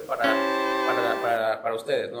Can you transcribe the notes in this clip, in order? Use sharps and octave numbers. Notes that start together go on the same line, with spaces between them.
C#4 E4 G4 C5 A5